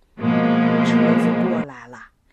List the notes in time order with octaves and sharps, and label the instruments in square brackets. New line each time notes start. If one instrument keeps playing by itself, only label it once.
[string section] B2 F3 G#3 A#3